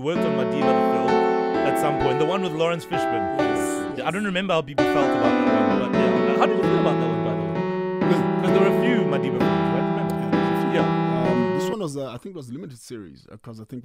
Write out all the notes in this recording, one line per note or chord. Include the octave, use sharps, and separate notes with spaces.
F#3 A3
A3 C4
F#4 A4
E4 G4
F#4 A4
E4 G4
D4 F#4
D4 F#4
C4 E4
B3 D4
A3 C4
G3 B3
F#3 A3
F#3 A3
E3
F#3
E3 G3
F#3 A3
E3 G3
E3 G3
E3
F#3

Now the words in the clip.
worked on Madiba the film at some point, the one with Laurence Fishburne. Yes. yes. Yeah, I don't remember how people felt about that one, but yeah. Uh, how did you feel about that one, by the way? Me? Because there were a few Madiba films, right? Remember? Yeah, there's a few. Yeah. Um, this one was, uh, I think, it was a limited series because I think